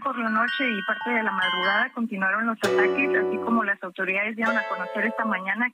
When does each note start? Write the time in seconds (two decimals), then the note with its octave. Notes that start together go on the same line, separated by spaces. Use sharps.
0.02 C#6
0.27 F#6
0.48 G6 A#6 F7 G7
1.01 A5
1.42 C6 G6 C7 F#7 G7
1.62 G6 G#6 A#6 C7
2.64 F#2 C#4 D4 E4 F#4 B4
4.46 A4 C5 C#5 E5